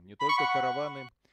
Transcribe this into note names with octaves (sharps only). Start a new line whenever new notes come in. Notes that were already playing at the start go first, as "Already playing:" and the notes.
B5
C#6
F#5